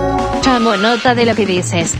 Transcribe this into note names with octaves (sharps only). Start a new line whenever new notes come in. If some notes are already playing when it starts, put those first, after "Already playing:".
Already playing: C#4 F#4 C#5
A#5
B5
D#6
D#6
F6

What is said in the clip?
Tomo nota de lo que dices.